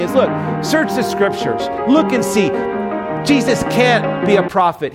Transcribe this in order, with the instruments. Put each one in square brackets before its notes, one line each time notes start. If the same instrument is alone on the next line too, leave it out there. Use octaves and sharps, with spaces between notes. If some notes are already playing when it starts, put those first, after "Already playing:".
Already playing: [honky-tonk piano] G#3 A#3
G2
D#3
A#3
F4
G3
F4
G#4
A#3
C#4
G#4
G3
C#4
G4
A#3
G#3
D#4
D#3
A#3
C#4
D#3
G#3
C#4
F3